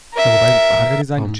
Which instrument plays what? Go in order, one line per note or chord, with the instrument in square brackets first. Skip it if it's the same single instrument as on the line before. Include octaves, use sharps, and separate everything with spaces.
[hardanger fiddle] A#4 E5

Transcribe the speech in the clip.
Ja, wobei Hardware-Design um, und ähm.